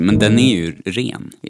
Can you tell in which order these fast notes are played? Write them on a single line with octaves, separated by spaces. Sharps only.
D#3 A2 G#3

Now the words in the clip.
Men den är ju ren